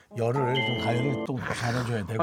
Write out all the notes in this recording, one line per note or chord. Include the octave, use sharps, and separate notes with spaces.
G#3
A2 C3 A5 C#6
A2 C7 F#7 G7
F#2 E3 F4
D4 B4 C5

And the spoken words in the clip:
열을 좀 가열을 또 잘해줘야 되고.